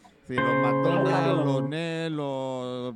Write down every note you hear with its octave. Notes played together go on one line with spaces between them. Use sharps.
C#3 C5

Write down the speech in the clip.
Sí, los McDonald's, los Nel, los